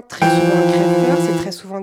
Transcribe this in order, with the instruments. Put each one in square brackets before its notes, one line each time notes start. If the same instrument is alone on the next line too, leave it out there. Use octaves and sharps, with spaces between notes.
[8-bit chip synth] E3 [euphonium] F3 [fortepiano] G5